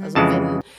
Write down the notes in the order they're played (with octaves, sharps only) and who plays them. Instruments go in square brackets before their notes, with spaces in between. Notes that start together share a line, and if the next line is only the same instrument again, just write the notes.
[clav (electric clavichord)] F2 C#3 E3 G#3 A5